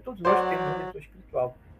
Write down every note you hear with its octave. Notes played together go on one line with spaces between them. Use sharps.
F#3 C5 D5 F#5